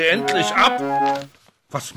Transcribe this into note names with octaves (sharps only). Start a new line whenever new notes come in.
C#3
F#5
G#3
B3 F#5
C#3
G#5
C#3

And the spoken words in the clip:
endlich ab! Was